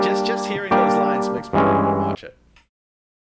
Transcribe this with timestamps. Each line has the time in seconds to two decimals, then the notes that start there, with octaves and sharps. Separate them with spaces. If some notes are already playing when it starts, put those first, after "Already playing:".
Already playing: G3 A#3 D4 G4
0.71 G3 A#3 D4 G4
1.53 G2 E3 G#3 C#4